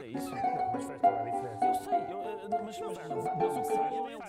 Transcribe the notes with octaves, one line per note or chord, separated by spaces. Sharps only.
C#4 F#4 B4
G5
C#4 F#4 B4 F#5
F#5
C#4 F#4 B4
D4 G4 B4 F5
D4 G4 B4
D4 G4 B4 F#5
D4 G4 B4 F5
F4 A4
F4 A4 F5
F4 A4
F4 A4 F5
F#5
D4 F4 A4 G5
F#5
D4 F4 A4 G5